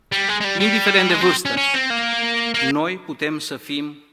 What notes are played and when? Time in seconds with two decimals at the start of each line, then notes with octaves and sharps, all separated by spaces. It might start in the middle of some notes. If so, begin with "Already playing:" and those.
0.12 G3
0.28 G#3
0.41 G#3
0.44 G3
0.60 G3
1.09 G#3
1.21 C4
1.45 C#4
1.57 C#4
1.74 C4
1.90 A#3
2.54 A#3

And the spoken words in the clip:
Indiferent de vârstă, noi putem să fim